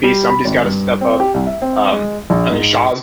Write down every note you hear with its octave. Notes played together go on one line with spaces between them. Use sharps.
G3
B5
G#1
G2
C4
G4
C2
E5
C4
G#3
A#1
G#2